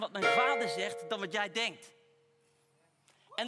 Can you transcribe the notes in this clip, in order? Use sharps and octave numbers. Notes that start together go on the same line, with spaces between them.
A4 A#4 C#5 F5